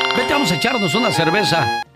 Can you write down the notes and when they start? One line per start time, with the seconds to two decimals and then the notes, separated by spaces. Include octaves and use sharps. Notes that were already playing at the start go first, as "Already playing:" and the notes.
Already playing: C3 F5
0.31 F5
0.93 C3
1.14 D#3 G#5
1.24 D#3
1.35 C3
1.45 G#2
1.55 A#2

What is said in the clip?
Vete, vamos a echarnos una cerveza.